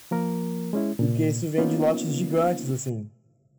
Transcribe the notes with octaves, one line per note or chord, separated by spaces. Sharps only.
F3 A#3 A#4
G#3 C#4 E4
A#2
A#3 B3 C#4 D#4 F4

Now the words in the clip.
Porque isso vem de lotes gigantes, assim.